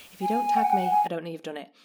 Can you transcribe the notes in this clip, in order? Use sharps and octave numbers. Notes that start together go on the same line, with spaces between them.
G#5
F#5
G#5
F#5
G#5